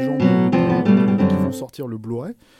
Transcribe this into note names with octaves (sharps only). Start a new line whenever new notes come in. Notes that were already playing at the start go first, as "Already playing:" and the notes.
Already playing: C4
B2 F#3
E2 C3 F3 C4
B3
B2 G3 A3
A3
G3
F#2 D3 G3 C4